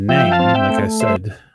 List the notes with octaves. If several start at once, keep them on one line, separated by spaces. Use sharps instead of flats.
F3 E5 G5
F5 A5
C4
E5 G5
A3
C5 E5